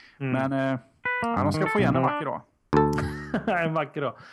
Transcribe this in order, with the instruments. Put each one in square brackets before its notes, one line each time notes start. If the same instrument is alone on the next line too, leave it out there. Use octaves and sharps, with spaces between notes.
[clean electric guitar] B4
A#3
G2
D#3
A4
B1
C3
D4
[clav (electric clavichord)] D2 A4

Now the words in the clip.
Mm. Men eh, ja, de ska få igen en vacker dag. en vacker dag.